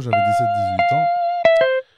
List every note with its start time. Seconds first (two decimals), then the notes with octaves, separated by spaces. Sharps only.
0.13 F5
0.79 F5
1.45 E5
1.61 C5